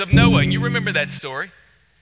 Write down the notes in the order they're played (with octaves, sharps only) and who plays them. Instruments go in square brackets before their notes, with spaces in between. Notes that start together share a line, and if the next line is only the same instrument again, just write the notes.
[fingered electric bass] C#3 F#3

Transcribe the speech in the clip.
of Noah. And you remember that story.